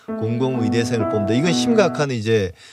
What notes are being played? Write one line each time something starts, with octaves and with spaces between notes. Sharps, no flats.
A3
B2
E4
B2